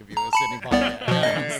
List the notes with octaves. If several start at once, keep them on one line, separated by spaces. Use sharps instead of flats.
A#5
A5 B5 C#7
C2 B3 D5
B2 F3
D#5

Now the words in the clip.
of you as Sidney Poitier. Yeah,